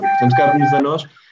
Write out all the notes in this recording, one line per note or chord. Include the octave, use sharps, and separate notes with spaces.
G5
G5
G5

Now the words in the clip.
Portanto, cabe-nos a nós